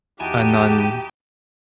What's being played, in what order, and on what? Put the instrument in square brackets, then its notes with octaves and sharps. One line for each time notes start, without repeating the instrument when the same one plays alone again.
[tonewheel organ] E2 E4 A5 [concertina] D#4 F#4 [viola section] G4 [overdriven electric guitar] G#5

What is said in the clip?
a non